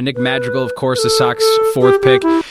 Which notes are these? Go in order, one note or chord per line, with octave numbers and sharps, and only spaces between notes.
B4
B4
A4
A4
G4
G4
E4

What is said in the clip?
Nick Madrigal, of course, the Sox fourth pick,